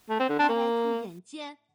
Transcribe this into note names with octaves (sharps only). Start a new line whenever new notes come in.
A3
C4
D3
D4
A#3